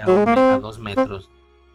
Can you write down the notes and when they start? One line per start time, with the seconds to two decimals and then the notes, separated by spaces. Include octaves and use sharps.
0.07 F#3
0.16 G#3
0.26 A#3
0.36 C4
0.97 C4